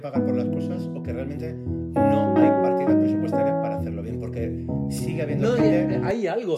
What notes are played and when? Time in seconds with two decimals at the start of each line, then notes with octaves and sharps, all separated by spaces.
0.15 G#2 B3
0.45 E3
0.76 E3
1.06 E2
1.36 B2
1.66 E2
1.96 G#2 C#4
2.26 F#3
2.36 D#4
2.42 C#4
2.57 F#3
2.87 G#2 D#4
3.17 E3
3.32 C#4
3.48 E3
3.78 E2
4.08 B2
4.38 E2
4.69 C#2
4.98 B2
5.29 C#2
5.59 C#2 D#4
5.89 B2